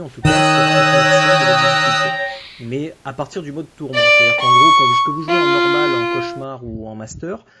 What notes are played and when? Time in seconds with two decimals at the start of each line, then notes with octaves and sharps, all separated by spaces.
0.25 D#3 C#5 G5 A#5 D#6 E6 F#6
3.95 D5
4.40 C#6
5.29 F4